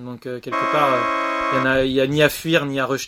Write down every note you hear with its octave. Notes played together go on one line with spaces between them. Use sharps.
C#4 E4 C5 D#5 C#6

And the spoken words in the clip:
Donc euh, quelque part, il y en a, il y a ni à fuir, ni à